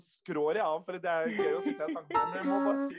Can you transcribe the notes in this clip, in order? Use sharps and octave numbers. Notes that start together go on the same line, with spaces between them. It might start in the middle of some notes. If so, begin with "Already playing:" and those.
G4
A5 A#5 E6
C#4